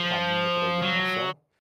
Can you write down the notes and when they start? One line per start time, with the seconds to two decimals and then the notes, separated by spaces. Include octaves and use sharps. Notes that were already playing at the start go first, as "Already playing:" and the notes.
Already playing: F3
0.82 F#3